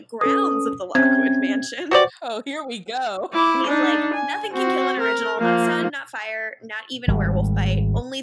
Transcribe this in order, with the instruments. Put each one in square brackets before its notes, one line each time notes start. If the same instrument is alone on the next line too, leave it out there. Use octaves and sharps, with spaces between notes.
[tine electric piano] C#4 A4 B4 [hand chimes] D#6
[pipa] C3 [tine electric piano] C4 C#4 [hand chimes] G#6
[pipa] F#4 G4 D5 [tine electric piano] B4 C5
[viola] E4 D6
D4 D#4
G#5
C4 F#4
A#4
F3 A#3
[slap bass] G#1 G3